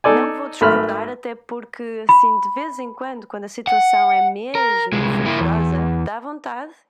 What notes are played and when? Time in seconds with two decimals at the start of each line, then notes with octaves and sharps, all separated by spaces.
0.04 D#4 A4 D5 G#5
0.61 G#1 A3 B5 F6
2.09 B5
3.67 F#5
4.55 A#4
4.93 C2 G#3
5.26 A#3 E4
5.41 E2